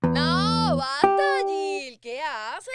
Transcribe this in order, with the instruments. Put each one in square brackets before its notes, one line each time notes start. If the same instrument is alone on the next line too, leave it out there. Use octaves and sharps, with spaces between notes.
[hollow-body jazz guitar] E2
G4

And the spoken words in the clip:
No, basta, Jill. ¿Qué haces?